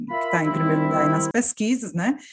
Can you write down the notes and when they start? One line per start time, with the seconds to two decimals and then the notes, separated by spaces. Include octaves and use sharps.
0.10 F4 A#4 E5 B5
0.44 C3 D#3 G3 C4 E4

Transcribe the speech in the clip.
que está em primeiro lugar aí nas pesquisas, né?